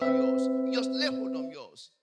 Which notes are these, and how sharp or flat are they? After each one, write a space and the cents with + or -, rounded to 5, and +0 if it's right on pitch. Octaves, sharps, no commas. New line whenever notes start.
C4 +0 B4 +25 E5 +0